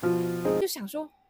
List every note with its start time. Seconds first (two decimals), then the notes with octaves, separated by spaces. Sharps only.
0.02 B2 F3
0.45 G#3 C4 D#4 G#4